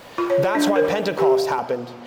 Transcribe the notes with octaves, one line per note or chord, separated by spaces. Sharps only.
F4
C#5
D4
A#4
G4